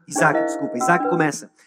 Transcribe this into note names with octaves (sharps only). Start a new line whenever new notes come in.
D4 D#4 G#4 C5 E5
E4 A#4 C5 D#5 F5
C#4 F#4 E6
D4 B4